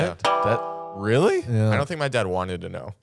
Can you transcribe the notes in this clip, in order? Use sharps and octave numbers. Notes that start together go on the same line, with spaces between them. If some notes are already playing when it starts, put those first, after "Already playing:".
E3 G3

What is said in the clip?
yeah. That really? Yeah. I don't think my dad wanted to know.